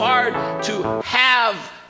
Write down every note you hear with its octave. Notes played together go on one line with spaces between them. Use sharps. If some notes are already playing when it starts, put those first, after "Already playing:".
Already playing: A2 F#3
B4
C#3 E3 A4
G4
A2